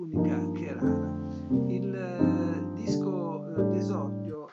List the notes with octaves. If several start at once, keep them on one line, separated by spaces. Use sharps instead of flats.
G2 F3 A#3 D#4
F2 D3 A3 C4
C3 G3 A#3
G2 F3 C4 D#4
D3 G3 D4
A2 G3 D4